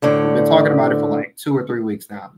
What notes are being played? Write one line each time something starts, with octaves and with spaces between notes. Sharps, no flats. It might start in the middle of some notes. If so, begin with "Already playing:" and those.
D2 A2 D3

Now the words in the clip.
We've been talking about it for like two or three weeks now.